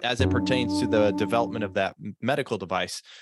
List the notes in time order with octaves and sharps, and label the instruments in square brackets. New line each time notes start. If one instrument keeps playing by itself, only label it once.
[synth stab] F#2 [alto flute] D4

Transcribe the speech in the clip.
as it pertains to the development of that medical device,